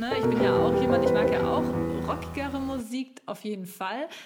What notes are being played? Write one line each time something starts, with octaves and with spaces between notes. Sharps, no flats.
A4
B2 A#4
G3 B4
E2
G3
E2 C5
E2 B4
G3 B4
E2
E2
E2